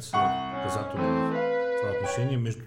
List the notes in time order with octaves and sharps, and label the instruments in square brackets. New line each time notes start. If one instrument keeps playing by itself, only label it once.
[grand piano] C2 F#5 C#6
[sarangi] C#4
[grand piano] E3 A3 [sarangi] C4
[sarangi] B4 [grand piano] F5
[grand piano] C#5 G5